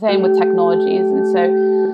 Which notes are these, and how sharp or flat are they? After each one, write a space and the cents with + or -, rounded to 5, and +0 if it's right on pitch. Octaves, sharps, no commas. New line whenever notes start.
A3 -30 G4 -30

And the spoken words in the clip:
same with technologies. And so,